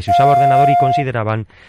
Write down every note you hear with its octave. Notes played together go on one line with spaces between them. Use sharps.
F5